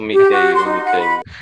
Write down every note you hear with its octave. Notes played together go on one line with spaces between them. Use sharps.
G4
F#4
C6
D#4
F#5
B5